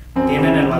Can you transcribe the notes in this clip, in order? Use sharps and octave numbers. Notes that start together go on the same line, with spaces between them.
F#2 C4
C#3